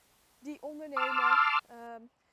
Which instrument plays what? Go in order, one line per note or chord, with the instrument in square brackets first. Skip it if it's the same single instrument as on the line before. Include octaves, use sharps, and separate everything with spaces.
[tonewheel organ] A5 C6 D6 E6 F6